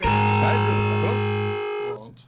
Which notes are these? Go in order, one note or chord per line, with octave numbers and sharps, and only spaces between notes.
G#2 G#4 A#4